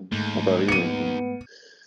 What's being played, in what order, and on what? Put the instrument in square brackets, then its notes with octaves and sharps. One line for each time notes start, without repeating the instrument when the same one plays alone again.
[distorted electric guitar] D#2 [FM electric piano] G#2 G#3 A3
[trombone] B3 [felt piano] C#7 D#7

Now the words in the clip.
à, Paris. Donc, euh,